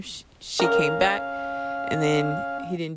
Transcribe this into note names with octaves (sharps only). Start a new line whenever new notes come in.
C#4 A#4 F5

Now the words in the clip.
She, came back and then he didn't